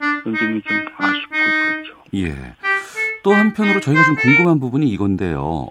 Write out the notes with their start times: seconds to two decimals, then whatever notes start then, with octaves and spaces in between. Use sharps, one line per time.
0.01 D4
0.34 D#4
0.67 D#4
1.01 D4
1.33 D#4
2.64 G4
2.96 A4
3.30 G4
3.62 D#4
3.95 C5
4.17 A4
4.27 A#4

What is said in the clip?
그런 점이 좀 아쉽고 그렇죠. 예. 또 한편으로 저희가 좀 궁금한 부분이 이건데요.